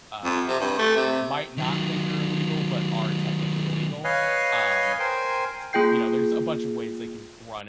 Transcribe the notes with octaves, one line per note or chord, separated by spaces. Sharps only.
F2
C3
G2
A3
C3
D#3 F#3
B4 C#5 D#5 F5 G#5
A#4 C5 G5 G#5
A#3 F4 G#4 G5 G6 C7